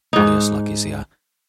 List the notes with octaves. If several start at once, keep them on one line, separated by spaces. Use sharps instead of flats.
G#2 D#4